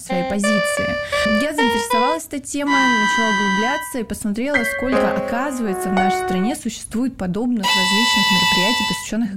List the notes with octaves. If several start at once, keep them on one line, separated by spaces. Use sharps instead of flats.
C4
D5
D5
D5
A#4
B4
B5 G6
C#5 G6 B6 C7
G#3 C4
F#4
F#5
A5 B5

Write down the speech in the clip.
своей позиции. Я заинтересовалась этой темой, начала углубляться и посмотрела, сколько, оказывается, в нашей стране существует подобных различных мероприятий, посвященных